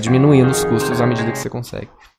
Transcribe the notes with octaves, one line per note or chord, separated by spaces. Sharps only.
F2 F#4
G#4
D#3
G#4
C3 C5
C#5
D#5
G#3 C#5